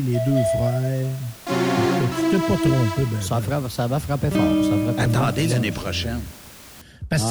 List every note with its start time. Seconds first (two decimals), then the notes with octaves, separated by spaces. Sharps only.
0.14 E5
0.35 E5
1.47 C3 F#3 C#4 F4
2.11 E4
4.31 G3 D#4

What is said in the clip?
les deux frères, tu t'es- pas trompé. Ben, ça, ben. frappe- ça va frapper fort. Ça frappe Attendez l'année prochaine. Parce